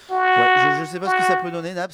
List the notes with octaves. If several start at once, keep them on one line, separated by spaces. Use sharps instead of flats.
F#4
F#4